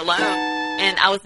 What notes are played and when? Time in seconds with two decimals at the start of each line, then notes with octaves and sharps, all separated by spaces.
0.18 D#4 B4 F#5 A5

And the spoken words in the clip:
alone, and I was